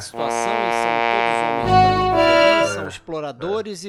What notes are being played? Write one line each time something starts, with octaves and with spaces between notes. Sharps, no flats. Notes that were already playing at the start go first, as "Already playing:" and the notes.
A#2
G#1 F#4
E4 D5 F6